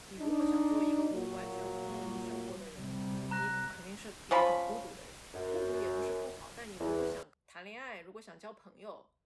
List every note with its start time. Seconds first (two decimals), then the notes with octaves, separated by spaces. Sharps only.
0.20 D4 D#4
1.11 A#2 F#3
2.76 C3 G3
3.31 A#5 F#6 A#6
4.31 F3 C#4 B5
5.34 F#2
6.80 E2